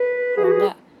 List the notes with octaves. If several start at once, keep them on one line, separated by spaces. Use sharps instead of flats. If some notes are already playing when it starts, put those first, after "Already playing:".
Already playing: B4
G#4
F#4
G#4